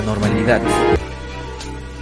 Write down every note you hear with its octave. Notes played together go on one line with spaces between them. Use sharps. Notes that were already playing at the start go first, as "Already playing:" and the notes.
C2 A#2
E3 A#3 D#4 F4 G4 G#4